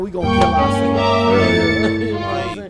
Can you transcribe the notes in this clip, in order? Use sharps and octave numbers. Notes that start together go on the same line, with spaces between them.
D#2 G#2 G3 A#3 G5 C#6
G2 G#3 A#3 C#4
E5 A#5 D6
A2 A6 C#7
F4